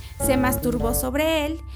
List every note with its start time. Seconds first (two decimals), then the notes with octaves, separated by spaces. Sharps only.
0.20 D1 G1 A2 C#4
0.62 D#3
0.80 F#1 D3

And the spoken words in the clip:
se masturbó sobre él